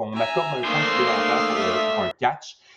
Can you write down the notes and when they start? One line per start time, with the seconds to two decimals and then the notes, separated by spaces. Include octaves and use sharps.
0.15 E5 G#5 A#5
0.64 A3 A#3 C5 D5 F5 C6 D#6
1.54 E5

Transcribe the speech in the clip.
on accorde un point supplémentaire pour euh, pour un catch,